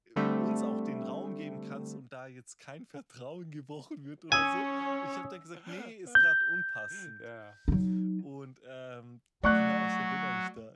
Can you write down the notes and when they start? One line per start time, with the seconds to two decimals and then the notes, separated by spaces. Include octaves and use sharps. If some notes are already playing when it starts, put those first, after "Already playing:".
0.16 D3 G3 A3 C4
4.32 C#4 C#5 G#5 D#6 E6
6.15 G6
7.68 F#3 D#4
9.43 F#3 A3 F#4 D5 C#6 F#6